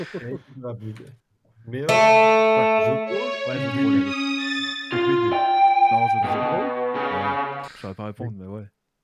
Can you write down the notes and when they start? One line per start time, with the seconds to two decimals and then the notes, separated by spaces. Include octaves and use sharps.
1.89 A3
3.05 C#5
3.51 C#4
4.03 D#6
4.37 A6
4.92 F4
5.33 G5
6.24 B2
6.95 C#3